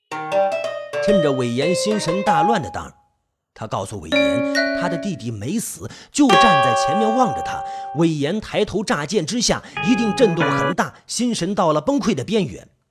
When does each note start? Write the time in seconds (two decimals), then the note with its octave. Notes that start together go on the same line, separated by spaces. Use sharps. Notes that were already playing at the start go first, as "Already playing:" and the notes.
0.12 D#3
0.32 G3
0.52 E5
0.64 D#5
0.93 D3
1.08 D#5
1.62 C5
1.91 D#4
2.08 C5
2.27 G#5
4.12 C#4 D5 D7
4.55 E5 F#6 A#6
6.29 G4 C#5
9.77 G1 G#4
10.20 E3
10.40 C#3 C#4 B4 D5